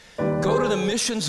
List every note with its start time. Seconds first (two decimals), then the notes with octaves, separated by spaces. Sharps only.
0.18 D#2 D#3 G3 B4 D5
0.48 G#4 C5
0.77 G#4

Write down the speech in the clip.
Go to the missions